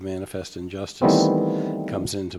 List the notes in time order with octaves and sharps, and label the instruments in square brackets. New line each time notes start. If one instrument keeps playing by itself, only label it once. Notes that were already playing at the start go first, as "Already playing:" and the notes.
[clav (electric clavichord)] D#3 E3 G3 A3 B3 C4